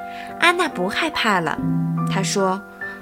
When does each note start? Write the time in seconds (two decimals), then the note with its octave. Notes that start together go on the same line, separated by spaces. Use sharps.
1.58 E3 C4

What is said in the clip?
安娜不害怕了。她说